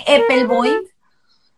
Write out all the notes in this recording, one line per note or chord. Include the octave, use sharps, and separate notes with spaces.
A#4
B4
C5
A4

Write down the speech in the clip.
Eppelboim.